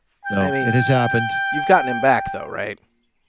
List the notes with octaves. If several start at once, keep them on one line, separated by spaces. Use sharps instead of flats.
G5 G6